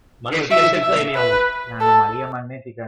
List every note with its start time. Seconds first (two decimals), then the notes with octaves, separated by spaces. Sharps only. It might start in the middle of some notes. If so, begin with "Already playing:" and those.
0.51 E5
0.83 E5
1.16 B4
1.80 A4